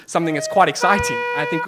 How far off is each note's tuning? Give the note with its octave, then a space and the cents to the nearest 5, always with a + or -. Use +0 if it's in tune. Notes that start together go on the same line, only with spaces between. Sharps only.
D#5 +20
B4 -30